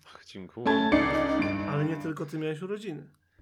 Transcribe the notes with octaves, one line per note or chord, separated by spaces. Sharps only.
A3 C#4 A5 G#6
C#2 D#4 D5 C7 C#7
G2 D7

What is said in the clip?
Ach, dziękuję. Ale nie tylko ty miałeś urodziny.